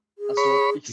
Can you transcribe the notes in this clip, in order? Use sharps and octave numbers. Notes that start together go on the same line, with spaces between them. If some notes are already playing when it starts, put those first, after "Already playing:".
G#4
C#5 B5